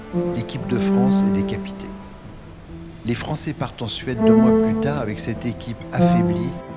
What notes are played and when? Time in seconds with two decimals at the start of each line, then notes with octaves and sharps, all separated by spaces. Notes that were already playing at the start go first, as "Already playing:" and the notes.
0.12 F3
0.58 G3
4.17 A3
5.98 F3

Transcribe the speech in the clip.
L'équipe de France est décapitée. Les Français partent en Suède deux mois plus tard avec cette équipe affaiblie,